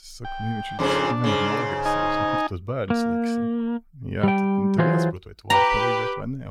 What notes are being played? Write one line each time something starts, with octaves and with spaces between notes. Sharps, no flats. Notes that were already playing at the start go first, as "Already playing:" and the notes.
G5
F2 G#2 C#3 D4
G#2 C#3
D#4 G#5
A#3
G3 G5
E3 F#3 F4 G#4 C5
G4 B4 A#5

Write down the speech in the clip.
Es saku, nu, viņš ir nenormāli agresīvs. Nu, kur tos bērnus liksi? Jā, tad nu, tur jāsaprot, vai tu vari palīdzēt vai nē.